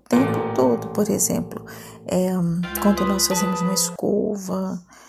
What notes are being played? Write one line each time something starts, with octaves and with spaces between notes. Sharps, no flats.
A1 A#2
C#2 F4 F5 G5
G#4 E5 C6
B4 D#6
F3 G#4 B4 A5